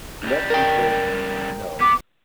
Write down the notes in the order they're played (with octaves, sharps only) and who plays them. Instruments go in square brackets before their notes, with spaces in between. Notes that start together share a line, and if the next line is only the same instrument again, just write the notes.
[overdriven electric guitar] C#2 G3
[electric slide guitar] A#4 G5
[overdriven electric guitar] B3 [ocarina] D6